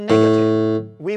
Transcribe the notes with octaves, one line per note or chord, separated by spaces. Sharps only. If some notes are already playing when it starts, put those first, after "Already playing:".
A2